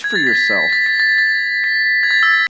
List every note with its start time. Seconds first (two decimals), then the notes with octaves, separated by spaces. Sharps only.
0.04 G#6
0.16 A6
0.27 B6
0.73 A6
0.86 B6
1.00 A6
1.18 A6
1.64 B6
2.03 G#6
2.11 A6
2.23 E6